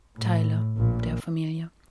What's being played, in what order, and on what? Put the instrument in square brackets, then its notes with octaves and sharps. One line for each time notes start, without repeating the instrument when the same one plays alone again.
[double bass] A2
A#1 A#2